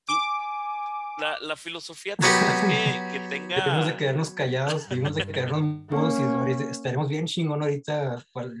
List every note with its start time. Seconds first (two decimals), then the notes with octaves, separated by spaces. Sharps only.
0.09 G#5 D6
2.23 F#3 B3 F#4 G4
4.82 G2
5.90 A#3 C#4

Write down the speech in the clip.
la, la filosofía es que, que tenga... Debemos de quedarnos callados, debemos de quedarnos mudos y estaremos bien chingón ahorita